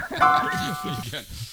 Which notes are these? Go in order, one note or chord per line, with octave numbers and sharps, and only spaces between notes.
F#5 C6 D6 E6